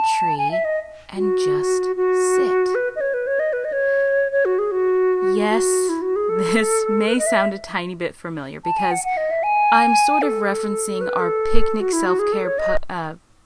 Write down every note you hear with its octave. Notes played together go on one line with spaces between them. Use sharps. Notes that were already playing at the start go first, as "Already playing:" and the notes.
Already playing: A5
G#5
E5
D#5
F#4
F#4
B4
D#5
C#5
B4
C#5
D#5
B4
D#5
C#5
C#5
F#4
G#4
F#4
F#4
E4
F#4
G#4
A4
B4
D#5
E5
A5
G#5
F#5
F#5
D#5
E5
G#5
A4
B4
A4
F#4
E4
F#4
G#4
A4
C#5
D#5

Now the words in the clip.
tree, and just sit. Yes, this may sound a tiny bit familiar because I'm sort of referencing our picnic self care uh,